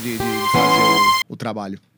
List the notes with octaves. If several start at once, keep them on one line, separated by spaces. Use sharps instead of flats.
G4 C6
E3 B3 C#4